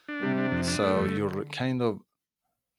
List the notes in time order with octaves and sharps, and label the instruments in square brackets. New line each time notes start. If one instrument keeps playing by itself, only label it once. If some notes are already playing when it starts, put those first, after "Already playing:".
[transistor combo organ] D4
[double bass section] C3 [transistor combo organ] G3
[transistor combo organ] D4
F2
D4
[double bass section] D3 [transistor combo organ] A3
[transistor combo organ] F2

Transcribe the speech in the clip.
So you're kind of